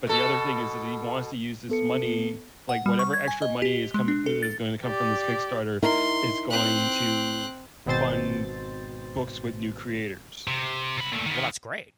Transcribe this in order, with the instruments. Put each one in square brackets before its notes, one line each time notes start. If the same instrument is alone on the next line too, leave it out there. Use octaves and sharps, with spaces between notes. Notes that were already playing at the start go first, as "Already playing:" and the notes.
[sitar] B2 A4
[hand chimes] B3 A4 C#7
[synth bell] F#5
G3
C#6
G#6
G#5
D#5
G4
G7
G#3
D4
A4
A6
[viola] G4 D5
[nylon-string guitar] D#4 E4 A#4 [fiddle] C6
[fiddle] C4 F#6
[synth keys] G#1 B2 C4 C5 A6
[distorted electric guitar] C3
C3 B5
A#2 A3
D#3 B3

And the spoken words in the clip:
But the other thing is that he wants to use this money, like whatever extra money is coming is going to come from this Kickstarter, is going to fund books with new creators. Well, that's great.